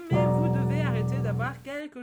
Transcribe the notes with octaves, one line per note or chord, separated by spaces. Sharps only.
E1 F#3 D5 A#5